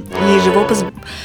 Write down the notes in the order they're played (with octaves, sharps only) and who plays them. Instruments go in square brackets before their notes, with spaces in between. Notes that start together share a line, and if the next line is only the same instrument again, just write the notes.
[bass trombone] F#2 [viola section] A4 B4 C#5
[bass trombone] C#2